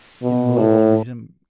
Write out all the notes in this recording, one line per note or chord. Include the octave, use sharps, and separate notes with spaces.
B2
A2